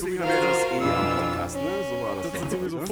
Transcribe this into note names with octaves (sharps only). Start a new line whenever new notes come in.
F4 F#4 A#4 C5 F5
F2 B2 E3 D4 F4 E6
C#4